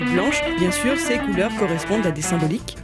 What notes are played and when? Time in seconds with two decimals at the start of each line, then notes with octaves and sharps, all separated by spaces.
0.01 B3
0.16 C#4
0.30 D4
0.46 E4
0.67 D4
0.90 E4
1.05 D4
1.20 C#4
1.34 A3
1.57 D3
1.75 D3
1.80 E3
1.94 E3
2.24 F#3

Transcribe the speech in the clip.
ou blanches. Bien sûr, ces couleurs correspondent à des symboliques.